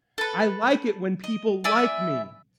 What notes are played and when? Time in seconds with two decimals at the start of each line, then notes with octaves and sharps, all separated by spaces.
0.18 A4 B4
1.24 D#5
1.64 E4 D5 E5 G#5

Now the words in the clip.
I like it when people like me.